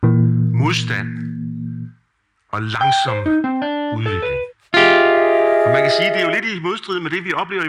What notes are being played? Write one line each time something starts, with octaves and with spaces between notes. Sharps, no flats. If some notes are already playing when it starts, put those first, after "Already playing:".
A#2 E3 A#3
G5
C5
D#4
C4
D4
A4
B4
F4 G4 G#4 D#5 E5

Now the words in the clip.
modstand og langsom udvikling. Og man kan sige, det er jo lidt i modstrid med det, vi oplever i